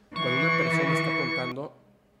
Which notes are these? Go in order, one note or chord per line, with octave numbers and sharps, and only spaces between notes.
E3 C#6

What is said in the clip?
cuando una persona está contando